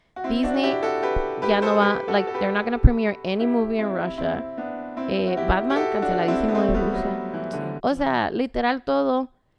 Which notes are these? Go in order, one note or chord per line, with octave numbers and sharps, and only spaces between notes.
F#4
C4 E4
D4 F#4
F#4
E4 G4
F#4 A4
G4 B4
G4 B4
A4 C5
G4 B4
F#4 A4
A4
G4 B4
E4 G4
C4 E4
C4 E4
C4 E4
B3 D4
C4 E4
F#4
E4 G4
G4
F#4 A4
D4 F#4
C4 E4
B3
A3 C4
G3 B3
F#3 A3
E3
D3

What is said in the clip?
Disney ya no va, like, they're not gonna premiere any movie in Russia. Eh, Batman canceladísimo de Rusia. Sí, O pues, sea, literal todo.